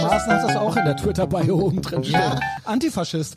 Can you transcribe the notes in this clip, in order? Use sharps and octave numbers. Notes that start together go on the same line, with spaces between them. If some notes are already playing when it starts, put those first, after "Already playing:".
Already playing: E3 D5 E5
C#2 E5 F#5
E3 F5 G5
C#3 F#5 G#5
E3
F5 G5
C#3
E2
C#3
E3
C#2
C#2
C3
C#2 F#5 G#5
C#2
G5 A5